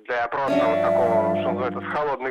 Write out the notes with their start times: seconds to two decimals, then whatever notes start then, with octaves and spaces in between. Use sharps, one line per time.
0.48 G2 F3 C#4 D4 F#4 E5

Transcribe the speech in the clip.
для просто вот такого, что называется, с холодной